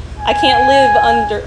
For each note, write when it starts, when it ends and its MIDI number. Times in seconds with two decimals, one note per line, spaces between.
0.20 1.34 80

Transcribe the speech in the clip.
I can't live under.